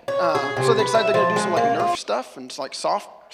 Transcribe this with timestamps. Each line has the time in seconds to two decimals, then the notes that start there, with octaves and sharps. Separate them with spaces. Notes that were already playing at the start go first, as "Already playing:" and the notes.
0.08 C#5
0.35 G#4
0.56 C3
0.79 B4
0.95 E5
1.14 F3
1.36 G#3
1.57 A#3
1.80 F4